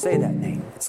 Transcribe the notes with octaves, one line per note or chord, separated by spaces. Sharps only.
G#4
C3 D#3 F#3 A3 D4 G4 A4